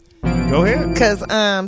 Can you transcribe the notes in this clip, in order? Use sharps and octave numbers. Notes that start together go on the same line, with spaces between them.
A1 B2 E3 F3 D7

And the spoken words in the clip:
Go ahead. Cause um,